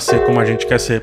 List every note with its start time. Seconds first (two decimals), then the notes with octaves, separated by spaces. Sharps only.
0.08 F#4 G#4 A#4 C#5 E5 F#5